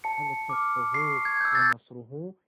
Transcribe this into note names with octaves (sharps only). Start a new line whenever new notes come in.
A5 C#7
D6 F6
C#6 C7
G#6
E6 G6
A6